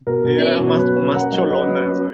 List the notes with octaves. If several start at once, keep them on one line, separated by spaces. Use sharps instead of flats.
B2 A#4
B2
C#4
B2
C#5
F#3 B4
C#4 B4
A#3 F#5 A#5
F#3 D#5 F#5
C#4 B4 D#5
F#3
C#4